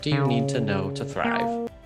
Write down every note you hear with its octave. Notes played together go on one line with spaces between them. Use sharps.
C#3
A#3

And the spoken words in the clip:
do you need to know to thrive.